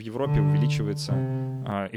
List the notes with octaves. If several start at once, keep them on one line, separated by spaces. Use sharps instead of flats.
D3
C3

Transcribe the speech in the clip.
Европе увеличивается, и